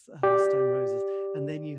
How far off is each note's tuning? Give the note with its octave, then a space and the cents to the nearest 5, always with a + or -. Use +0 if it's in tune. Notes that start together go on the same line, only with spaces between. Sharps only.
G4 +0 D5 +0